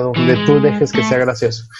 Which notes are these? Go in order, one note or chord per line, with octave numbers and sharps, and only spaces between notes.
E3
G#3
A3